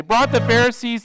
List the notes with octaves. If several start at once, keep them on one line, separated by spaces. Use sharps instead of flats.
A2 E3 A3 D4 C#5 D#5